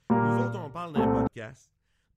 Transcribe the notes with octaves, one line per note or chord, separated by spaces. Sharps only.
A#2 G3 A#3
C2 A#2 A3 C4